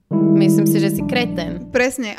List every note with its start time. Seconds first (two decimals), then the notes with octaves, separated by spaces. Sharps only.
0.11 D#3 G3 G#3 E4
0.97 A#1 D4